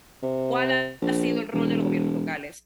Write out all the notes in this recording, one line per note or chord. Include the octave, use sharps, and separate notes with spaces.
C3
A#1
E1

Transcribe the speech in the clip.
¿Cuál ha sido el rol de los gobiernos locales?